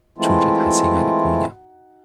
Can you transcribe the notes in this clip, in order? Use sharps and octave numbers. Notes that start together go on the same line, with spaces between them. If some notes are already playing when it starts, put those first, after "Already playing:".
E3 G#3 A3 C4 E4 F4